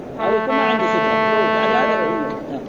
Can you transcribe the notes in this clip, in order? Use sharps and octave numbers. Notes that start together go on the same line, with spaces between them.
A3
A3
A3